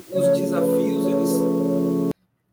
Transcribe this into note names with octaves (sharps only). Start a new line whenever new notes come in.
C#3 F3 A3 C#5
B4
C#5
B4
C#5